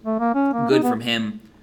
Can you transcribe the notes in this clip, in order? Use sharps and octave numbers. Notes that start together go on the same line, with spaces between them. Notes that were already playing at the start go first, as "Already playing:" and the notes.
A3
A#3
C#4
A#3
D#4
B3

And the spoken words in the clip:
good from him.